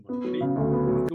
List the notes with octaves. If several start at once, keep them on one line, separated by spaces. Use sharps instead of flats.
B3
F#3
C#3
D2
B3
F#3